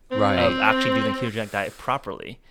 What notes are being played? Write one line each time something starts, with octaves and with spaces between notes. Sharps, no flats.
C4